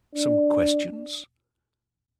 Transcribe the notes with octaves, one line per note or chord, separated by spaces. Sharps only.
D4